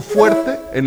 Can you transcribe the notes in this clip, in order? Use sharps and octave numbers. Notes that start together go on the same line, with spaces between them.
G#4
C#5
E4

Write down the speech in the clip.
fuerte en